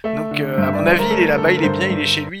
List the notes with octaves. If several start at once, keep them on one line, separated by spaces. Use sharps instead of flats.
A3 E5
D3
G2 E5
D5
G2 C5
A#4
A3 A4
D3 A4
A#4
G2 C5
G2